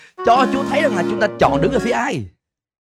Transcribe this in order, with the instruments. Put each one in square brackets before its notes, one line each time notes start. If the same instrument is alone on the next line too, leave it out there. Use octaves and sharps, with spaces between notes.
[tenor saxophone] F#4
[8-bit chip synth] G#3 C#4 F4 [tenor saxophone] C#5
[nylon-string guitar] E2 [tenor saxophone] A#2
[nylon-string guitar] D5
[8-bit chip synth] B1 [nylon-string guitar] C3 D#3 C#4
[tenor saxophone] C#4 [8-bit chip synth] F#4 G#6 [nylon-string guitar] E5 F#5